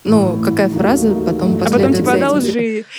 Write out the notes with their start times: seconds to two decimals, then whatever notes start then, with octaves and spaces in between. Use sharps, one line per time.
0.06 A1 A2 E3
0.39 A1 A2 E3
0.71 D#2 D#3 F#3 A3 D#4
1.04 D#2 D#3 F#3 A3 D#4
1.37 A1 G2 F#3 A3
1.70 A1 G2 F#3 A3
2.03 D#3 G3 D#4
2.36 D#3 G3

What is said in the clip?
Ну, какая фраза потом а последует потом типа за этим, типа, одолжи.